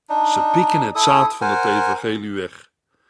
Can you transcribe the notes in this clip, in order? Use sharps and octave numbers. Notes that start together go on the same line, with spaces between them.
D4 D#4
E4 A4 D#6
A#4 C5 F#5 G#5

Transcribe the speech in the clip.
Ze pikken het zaad van het evangelie weg.